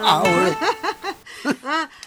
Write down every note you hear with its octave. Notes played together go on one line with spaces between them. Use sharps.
A4